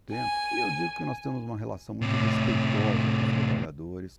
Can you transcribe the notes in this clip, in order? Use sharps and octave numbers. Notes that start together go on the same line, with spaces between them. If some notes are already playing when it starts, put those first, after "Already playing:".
G#5
A2 C3